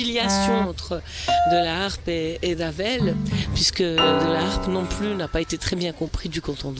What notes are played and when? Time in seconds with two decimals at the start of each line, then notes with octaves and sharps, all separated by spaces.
0.22 G3
1.28 F5
3.00 D3 G3 A3
3.31 G#2 D3 F#3 G#3
3.44 G#1 C#2 G2
3.98 F#2 G4 B4 E6 F7